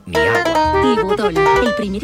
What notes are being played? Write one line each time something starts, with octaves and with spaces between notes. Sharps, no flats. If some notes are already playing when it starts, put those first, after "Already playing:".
E4 A#4
F4
E4
D#4
G4
G#4
A4
G#4
G#4
F4 G4
A#4
B4
D5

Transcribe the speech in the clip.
ni agua. Ibudol, el primer